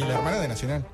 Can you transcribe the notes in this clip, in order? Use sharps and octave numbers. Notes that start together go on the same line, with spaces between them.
D#3 G#3 A#4
A4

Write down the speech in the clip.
y el hermano de Nacional.